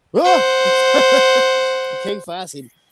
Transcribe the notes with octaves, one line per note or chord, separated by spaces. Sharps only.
C5 F#5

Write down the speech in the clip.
¡Ah! Qué fácil.